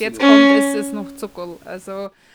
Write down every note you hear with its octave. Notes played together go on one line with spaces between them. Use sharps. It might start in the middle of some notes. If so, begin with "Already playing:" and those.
C#4